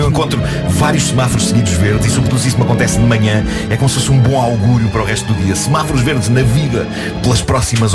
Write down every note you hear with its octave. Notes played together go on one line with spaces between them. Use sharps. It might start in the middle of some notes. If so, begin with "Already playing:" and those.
D#2 C#3 F3 A3 D#5
F2 C#3 F#3 A3 E5
D#5
F#2 D#3 F#3 A3 C#5
G5
G2 E3 A3
B2 G3 G#5
A5
G2 D#3 G#3 G#5
G#5
G#2 F3 A3 G#5
G#5